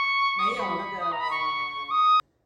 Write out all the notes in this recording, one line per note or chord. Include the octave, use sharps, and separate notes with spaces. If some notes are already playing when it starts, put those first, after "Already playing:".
Already playing: C#6
D#6
C#6
B5
D#6
A#5
B5
C#6
C#6
D#6